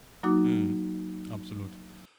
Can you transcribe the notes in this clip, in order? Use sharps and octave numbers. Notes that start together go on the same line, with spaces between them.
F#3 A#3 D#4 F#4 D6